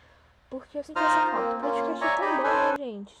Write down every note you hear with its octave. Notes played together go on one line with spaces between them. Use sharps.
D#4 F4 C5 D#5 A#5 F6
A#3 C4
A#3 C#4 F4
C#5 D5 E5 G#5 A#5 C#6
D#4 G4 D#5 B5
C#4 A4 B4 C5 G#5